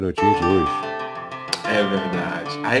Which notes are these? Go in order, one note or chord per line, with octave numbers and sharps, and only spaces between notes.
G2 A4
D3
G4
G2
C3
A3
C3
F2
C3
F2
F2 F4
C3
A3
D3
F3
D3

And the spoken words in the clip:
no dia de hoje. É verdade. A